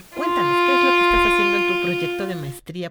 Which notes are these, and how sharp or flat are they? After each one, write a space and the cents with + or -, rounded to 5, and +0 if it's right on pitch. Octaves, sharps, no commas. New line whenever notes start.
F4 +5